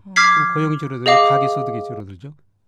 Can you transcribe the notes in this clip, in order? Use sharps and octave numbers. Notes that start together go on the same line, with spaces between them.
D6 F6 G#6 B6 C7
G#4 D#5 F5 D6